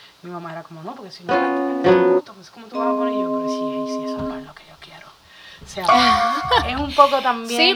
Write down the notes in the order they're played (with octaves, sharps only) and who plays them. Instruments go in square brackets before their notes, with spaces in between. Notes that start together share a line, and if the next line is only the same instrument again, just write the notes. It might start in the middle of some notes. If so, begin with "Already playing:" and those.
[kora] B3 C#4 F4
F3 F#3 B3
[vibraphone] C4 G#4 D#5 C6
[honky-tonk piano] F5 F#5 C#6 D6